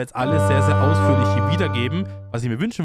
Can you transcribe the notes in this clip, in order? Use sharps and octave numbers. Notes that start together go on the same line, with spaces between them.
G2 D4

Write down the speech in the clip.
jetzt alles sehr, sehr ausführlich hier wiedergeben, was ich mir wünschen